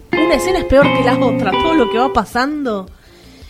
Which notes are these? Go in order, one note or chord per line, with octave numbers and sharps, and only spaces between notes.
F4 G#4 C5
F2 B2 C4 C#4 G4 C5
G4 B4